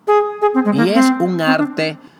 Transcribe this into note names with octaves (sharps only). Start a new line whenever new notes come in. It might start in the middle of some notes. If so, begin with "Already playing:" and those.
G#4
G#4
C4
G#3
A#3
C4
C4
D4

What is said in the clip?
Y es un arte,